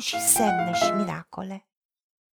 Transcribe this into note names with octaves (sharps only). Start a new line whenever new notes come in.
A2 F5
F3 G#3 G5
F#5
A2 F5
F5
F3 G#3 E5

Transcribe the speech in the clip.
și semne și miracole.